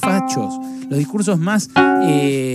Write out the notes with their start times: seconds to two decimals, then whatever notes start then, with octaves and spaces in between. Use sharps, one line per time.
0.03 C4
1.76 C#4 F#4